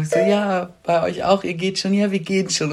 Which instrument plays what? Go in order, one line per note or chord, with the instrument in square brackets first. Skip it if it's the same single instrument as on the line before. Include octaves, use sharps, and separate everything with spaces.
[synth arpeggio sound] A#4 D5 E5